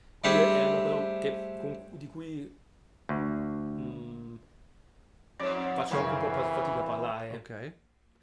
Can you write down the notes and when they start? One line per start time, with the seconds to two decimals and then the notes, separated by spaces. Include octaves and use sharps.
0.24 G3 A3 C4 D4 G4 G#4
3.09 D2
5.39 F2 G#2 D5
5.91 F#2 C#3 E3 C4